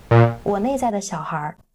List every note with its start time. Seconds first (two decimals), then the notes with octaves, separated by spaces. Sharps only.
0.11 A#2